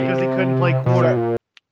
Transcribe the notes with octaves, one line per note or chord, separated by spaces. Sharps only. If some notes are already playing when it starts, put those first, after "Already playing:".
Already playing: C3
B2
A#2